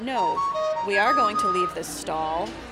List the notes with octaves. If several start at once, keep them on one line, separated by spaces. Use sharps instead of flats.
A#5
C#6
D#5
A#5
G#6
D#6
D#6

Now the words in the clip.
No, we are going to leave this stall,